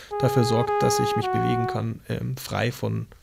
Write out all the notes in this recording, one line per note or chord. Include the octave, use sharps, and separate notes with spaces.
G#4
G#4
F#4